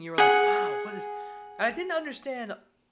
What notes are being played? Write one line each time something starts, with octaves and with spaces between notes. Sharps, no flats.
G#4 F#5